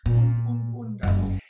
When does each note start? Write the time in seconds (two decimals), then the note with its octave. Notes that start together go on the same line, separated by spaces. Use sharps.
0.06 A#2
1.03 F#1 F#2